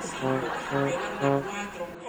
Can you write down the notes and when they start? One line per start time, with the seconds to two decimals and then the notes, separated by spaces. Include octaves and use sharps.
0.21 C3
0.72 C#3
1.22 C#3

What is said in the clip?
cinco, violaron a cuatro,